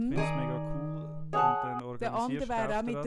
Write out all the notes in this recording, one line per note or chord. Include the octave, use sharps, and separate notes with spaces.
D#3 D#4 G#4 D5
G#4 C#5 F#5 A5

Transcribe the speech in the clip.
du findest es mega cool und dann der organisierst andere wäre auch du mit das.